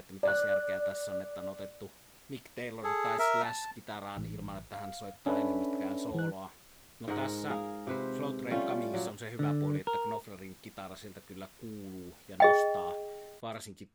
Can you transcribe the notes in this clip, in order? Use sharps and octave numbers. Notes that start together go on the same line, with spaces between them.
D5 F#6
G#4 A4
A#4 E5
A5
A1
F5
C#4 D4 A4 B4 E5 B5
E3 F#6
G#2 G#3 A#4 F#5
G#4 A#4 F5
C3 B4 C5
G3 A3 C#4 F4
A#2 F#3
D3
A#4
G#4 D#5 G5